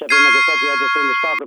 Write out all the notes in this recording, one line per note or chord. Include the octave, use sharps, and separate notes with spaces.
C#6 F6 G#6 C7 D#7